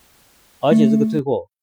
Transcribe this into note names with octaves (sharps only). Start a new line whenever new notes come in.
A3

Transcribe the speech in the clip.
而且这个退货。